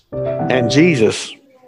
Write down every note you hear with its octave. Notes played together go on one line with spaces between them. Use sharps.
C3 D5
E5
E3 B3 F#5
D5
C3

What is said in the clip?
and Jesus